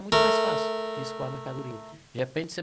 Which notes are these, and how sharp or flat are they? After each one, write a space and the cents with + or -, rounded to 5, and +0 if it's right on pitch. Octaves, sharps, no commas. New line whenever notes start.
A3 -5 A#4 -20